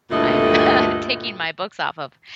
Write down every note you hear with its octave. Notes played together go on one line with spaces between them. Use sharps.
D2 G2 A#2 E4 A4 D#5